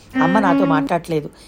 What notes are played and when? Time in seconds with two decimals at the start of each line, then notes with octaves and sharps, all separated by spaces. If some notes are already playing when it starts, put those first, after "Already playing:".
0.14 C4
0.45 C#4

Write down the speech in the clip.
అమ్మ నాతో మాట్లాడలేదు.